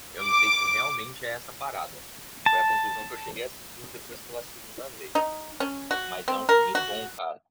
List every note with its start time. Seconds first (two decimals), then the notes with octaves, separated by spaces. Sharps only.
0.22 D6
2.46 A5
5.15 D#4
5.60 C#4
5.91 F#4
6.28 C4
6.49 A#4
6.75 F#4